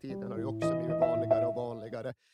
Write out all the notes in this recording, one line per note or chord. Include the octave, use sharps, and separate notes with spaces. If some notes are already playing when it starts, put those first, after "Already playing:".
G3
A2
E3 D#5
E3 D#5
E5
A2
E5